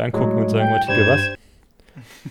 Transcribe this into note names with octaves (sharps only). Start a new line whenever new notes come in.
A2 F#3 G#3
G5
G2 G3 C5 G#6 E7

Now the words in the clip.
angucken und sagen, Artikel was?